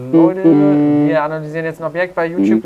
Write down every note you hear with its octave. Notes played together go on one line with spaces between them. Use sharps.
E3
E3
D3
G2
A2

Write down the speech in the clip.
Leute, wir analysieren jetzt ein Objekt bei YouTube